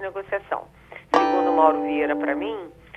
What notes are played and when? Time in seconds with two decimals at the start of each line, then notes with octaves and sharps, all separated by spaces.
1.14 D4 E4 G4 A4 B4 G5 A#5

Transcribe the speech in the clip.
negociação. Segundo Mauro Vieira, para mim,